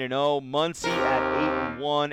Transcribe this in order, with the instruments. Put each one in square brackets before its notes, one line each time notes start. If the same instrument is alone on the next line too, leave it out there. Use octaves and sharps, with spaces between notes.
[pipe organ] D#2 [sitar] C3 A#4 [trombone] C4